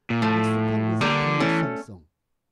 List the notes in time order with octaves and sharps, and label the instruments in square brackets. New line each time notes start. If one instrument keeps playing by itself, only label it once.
[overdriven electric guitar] A#2
[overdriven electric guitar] A2 [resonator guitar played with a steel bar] F3 A3
[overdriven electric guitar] D3 [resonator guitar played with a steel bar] G3 A#3
[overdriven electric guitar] E3 [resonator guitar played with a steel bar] A3 C#4